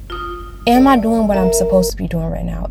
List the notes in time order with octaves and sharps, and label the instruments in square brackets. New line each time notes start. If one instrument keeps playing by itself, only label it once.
[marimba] F4 D#6
[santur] A3 [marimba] D5
[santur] A#4 [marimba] E5 A#5